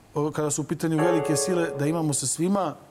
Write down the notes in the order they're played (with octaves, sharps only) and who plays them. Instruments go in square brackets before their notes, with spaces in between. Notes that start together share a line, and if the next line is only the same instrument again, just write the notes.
[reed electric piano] F#4 G#4 A4 C#5 D5 F#5